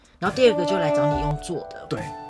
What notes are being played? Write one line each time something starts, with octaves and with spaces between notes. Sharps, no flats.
D4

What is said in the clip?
然后第二个就来找你用做的，对。